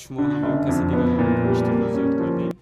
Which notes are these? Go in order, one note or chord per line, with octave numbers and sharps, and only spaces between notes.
D3
F#1
F2
B3
A#2
G3
A#3
C#4
F3